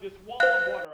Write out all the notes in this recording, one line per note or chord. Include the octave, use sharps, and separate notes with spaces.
C5 F5 F#6